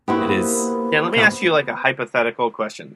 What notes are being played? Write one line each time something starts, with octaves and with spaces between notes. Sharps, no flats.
A#3 B3 E4 F#4 G4 C5